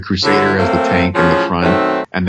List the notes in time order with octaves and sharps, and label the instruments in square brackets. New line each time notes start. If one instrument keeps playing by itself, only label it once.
[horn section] D3 F#3 E4
F#3 A3 A#3 C4
A2 F3 F#3 C#4 F4 G#4
B2 D#3 F#3 A3 C4